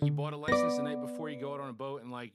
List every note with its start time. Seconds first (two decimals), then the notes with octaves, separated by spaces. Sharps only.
0.02 D3
0.48 B3 D5 D6 A#6